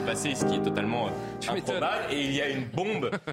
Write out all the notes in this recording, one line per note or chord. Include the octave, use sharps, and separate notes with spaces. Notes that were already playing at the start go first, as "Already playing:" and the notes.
Already playing: G#1 G#2 D#3 G3 G4
G#1 G#2 D#3 G#3 G4
A#1 A#2 G3 G4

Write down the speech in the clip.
passer, ce qui est totalement improbable. Et il y a une bombe